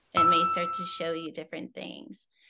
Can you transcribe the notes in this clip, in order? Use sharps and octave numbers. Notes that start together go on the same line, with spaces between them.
E6